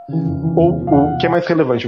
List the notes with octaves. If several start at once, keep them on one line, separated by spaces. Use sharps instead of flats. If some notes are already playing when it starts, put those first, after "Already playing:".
Already playing: F5
C#3 E3
F2
C#3 E3
E2
C3 F3
F5
E2 F#5
C3 F3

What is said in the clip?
Ou o que é mais relevante?